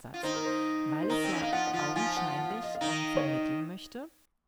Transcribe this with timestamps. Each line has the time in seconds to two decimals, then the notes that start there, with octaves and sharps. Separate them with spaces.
0.14 F4
0.23 D#3 D#4 C5
0.34 A#4
0.45 C5
1.03 C5
1.09 D#3 D#4 A#4
1.24 C4
1.33 C#4
1.42 D#4 F5
1.52 F3 F4 F#5
1.67 F#5
1.73 F3 F4
1.81 F#5
1.96 F3 F4 G#5
2.17 F#5
2.38 F#5
2.50 F5
2.63 D#5
2.75 F5
2.81 D#3 D#4
3.17 C#5
3.25 D#5